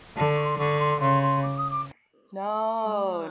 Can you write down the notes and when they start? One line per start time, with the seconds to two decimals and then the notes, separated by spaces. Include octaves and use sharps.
0.17 D3 A5
0.35 C#6
0.44 C6
0.58 D3 C#6
0.80 C6
1.00 C#3 C6
1.22 C6
1.43 D6
1.57 D#6
1.71 D6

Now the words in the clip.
No, Ah.